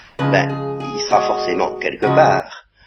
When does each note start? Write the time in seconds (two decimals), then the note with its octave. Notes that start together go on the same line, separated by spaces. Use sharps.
0.19 C#3 F3 G#3 B4
0.49 G#4
0.80 G#4
1.11 B2 G#3 F#4
2.02 C#3 F3 G#3 F#4